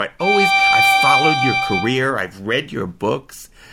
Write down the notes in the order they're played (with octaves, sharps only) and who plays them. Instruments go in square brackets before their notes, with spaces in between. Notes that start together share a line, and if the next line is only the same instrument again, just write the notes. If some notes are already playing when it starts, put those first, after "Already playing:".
[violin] G5 D6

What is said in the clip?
I always, I followed your career. I've read your books.